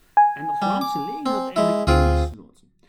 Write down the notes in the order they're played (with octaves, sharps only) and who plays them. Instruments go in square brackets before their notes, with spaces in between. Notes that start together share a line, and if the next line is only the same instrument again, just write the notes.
[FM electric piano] G#5
[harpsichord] G3
D6
C4
G#3 E4
[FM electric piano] D2 [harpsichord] C4 F4 G#4